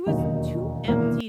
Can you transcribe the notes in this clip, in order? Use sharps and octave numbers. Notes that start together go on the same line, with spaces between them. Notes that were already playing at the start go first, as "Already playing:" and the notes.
E1 D#2 D#3 F#3 D#4
E1 E2 D#3 A#3